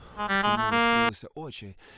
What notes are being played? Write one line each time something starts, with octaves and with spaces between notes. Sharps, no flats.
G#3
G3
G#3
A3
A#3